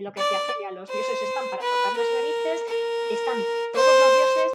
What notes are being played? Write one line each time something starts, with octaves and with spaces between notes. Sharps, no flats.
D5
C5
B4
A#4
A#4
C5